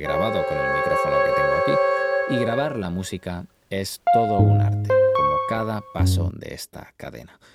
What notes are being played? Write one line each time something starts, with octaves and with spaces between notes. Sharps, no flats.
G4 A4 C5 C#5
F5
G#2
C5
C#6
F#2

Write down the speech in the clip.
grabado con el micrófono que tengo aquí. Y grabar la música es todo un arte, como cada paso de esta cadena.